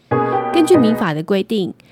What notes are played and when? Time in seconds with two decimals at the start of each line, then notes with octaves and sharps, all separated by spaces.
0.11 B2 A#3 C#4 G#4 G#5
0.32 G4 G5
0.53 G4 G5
0.74 B2 G#3 B3 D#4 D#5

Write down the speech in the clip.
根据民法的规定，